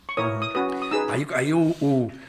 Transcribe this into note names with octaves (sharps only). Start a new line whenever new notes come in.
C#6
E4 A#4 C#5 D#6
D#6
C#4 F#4 B4 D#6
D#6
D#4 G#4 B4 E6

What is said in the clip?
Uhum. Aí, aí, o, o,